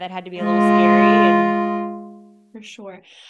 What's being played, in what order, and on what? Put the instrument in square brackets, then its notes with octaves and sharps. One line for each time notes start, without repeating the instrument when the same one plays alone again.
[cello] G#3 F4